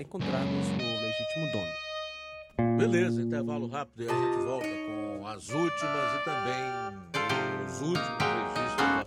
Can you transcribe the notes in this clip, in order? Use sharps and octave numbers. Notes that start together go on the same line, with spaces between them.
C#2 F#2
D#5
A#2
C3 F4 D#5 A5
D#4 C#5 D#5
D5
D4 E5 F6
G4 F6
F4 A4 C5 D5
C3 F3 G4 C5
A#3 D#4 A#5
F#3 G#3 A#3 D#4 E5 G5
D#4 D#5
A#3 B3 C#4 F#4 A4 C5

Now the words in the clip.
encontrarmos o legítimo dono. Beleza, intervalo rápido e a gente volta com as últimas e também os últimos registros da